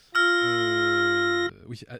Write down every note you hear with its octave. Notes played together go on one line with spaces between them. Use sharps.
F4 E6 F6 A#6